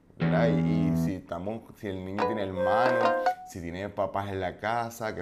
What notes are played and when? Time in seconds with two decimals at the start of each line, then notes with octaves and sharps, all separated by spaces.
0.21 E2
2.19 D3 G#3 B4
2.55 C5
2.86 F#3 E4
3.01 B3 D#4 F4
3.26 F#5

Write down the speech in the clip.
¿verdad? Y, si, estamos, si el niño tiene hermanos, si tiene papás en la casa, que